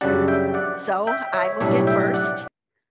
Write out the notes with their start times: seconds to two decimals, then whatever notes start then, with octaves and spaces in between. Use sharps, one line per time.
0.01 F#2 C#3 G3 D4 F#5 A5
0.28 E5 G5
0.54 D5 F#5
1.07 E5 G5
1.34 C#5 E5
1.60 B1 A2 G3 D4 C#5 E5
1.87 E5 G5
2.14 D5 F#5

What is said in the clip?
So I moved in first.